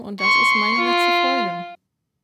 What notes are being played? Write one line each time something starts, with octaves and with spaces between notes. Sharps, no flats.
C6 C#6
F4